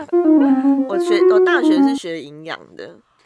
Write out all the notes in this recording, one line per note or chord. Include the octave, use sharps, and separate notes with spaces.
F4
D#4
C#4
C4
C#4
C4
F4
F4
F#4
F#4
F4
D#4
C#4